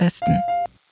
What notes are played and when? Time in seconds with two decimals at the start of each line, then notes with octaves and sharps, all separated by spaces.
0.22 F5
0.48 F5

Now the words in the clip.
Westen?